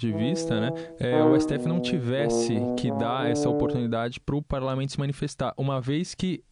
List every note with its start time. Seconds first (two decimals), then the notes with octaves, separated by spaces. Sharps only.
0.10 E3
1.12 D#3
1.47 B2
2.17 A#2
2.51 B2
2.85 C#3
3.20 D3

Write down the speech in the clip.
de vista, né, é, o STF não tivesse que dar essa oportunidade para o parlamento se manifestar, uma vez que